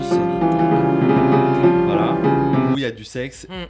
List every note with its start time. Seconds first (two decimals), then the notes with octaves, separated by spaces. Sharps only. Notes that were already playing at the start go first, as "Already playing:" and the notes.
Already playing: G3 C#4 F4
0.11 F3
0.41 E3
0.59 E3
0.71 C#3
1.01 C3
1.09 C#3
1.16 C3
1.32 C#3
1.63 F3
1.93 E3
2.24 C#3
2.53 C3